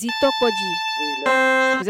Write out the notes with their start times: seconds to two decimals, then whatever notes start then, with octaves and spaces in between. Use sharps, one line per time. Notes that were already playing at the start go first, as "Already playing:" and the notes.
0.09 A5
1.26 C4 C5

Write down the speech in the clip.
Oui, merci. Vous